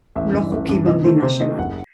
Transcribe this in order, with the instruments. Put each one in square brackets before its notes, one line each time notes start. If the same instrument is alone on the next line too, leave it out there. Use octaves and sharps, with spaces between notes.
[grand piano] A1 [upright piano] E5
[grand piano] G2 E3
A1
G2 E3
[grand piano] C3 [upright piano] D#5
[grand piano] D#3 A3 [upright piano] C5
[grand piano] C3 [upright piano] C5
[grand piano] D#3 A3 [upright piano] D#5
[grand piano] F#1 [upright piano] F#5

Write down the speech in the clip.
הוא לא חוקי במדינה שלנו.